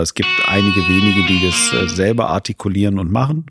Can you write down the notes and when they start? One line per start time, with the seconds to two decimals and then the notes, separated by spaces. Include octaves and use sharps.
0.23 F#4
1.27 F4
1.53 A#3